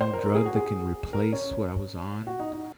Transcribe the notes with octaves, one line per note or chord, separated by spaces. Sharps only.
C5
A#4
A#4
G#4
F#4
G#4
A#4
C#4
F#4
D#4
D#4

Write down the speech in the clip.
no drug that can replace what I was on.